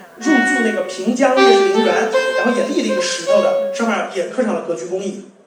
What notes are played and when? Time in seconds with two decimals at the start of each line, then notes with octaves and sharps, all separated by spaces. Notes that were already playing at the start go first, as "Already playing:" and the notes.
0.23 F#4
1.37 G4
1.75 A4
2.13 C5
2.89 C5
3.26 C#5